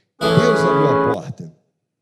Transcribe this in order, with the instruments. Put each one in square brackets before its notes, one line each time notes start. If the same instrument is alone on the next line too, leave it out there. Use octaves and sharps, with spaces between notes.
[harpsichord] E3 A3 E4 [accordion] C#4 G#4 B4